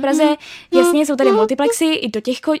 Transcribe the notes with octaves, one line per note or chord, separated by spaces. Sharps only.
D#4
F4
G4
A4
A#4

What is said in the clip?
Praze jasně jsou tady multiplexy, i do těch,